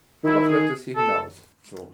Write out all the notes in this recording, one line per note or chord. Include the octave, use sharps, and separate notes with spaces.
D#3 E4
G#4
A4